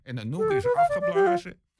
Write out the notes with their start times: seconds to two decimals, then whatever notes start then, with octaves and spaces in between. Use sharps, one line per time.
0.38 A4
0.50 G4
0.63 B4
0.76 F5
0.89 D5
1.01 D5
1.14 G4
1.26 F4